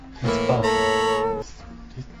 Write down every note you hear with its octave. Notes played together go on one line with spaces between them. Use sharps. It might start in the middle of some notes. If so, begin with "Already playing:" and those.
A2 E3 A#3 E4
A4 C#5 A#5 B5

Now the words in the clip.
Die ist buff.